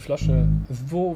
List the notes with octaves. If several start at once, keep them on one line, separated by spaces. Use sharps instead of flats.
G#1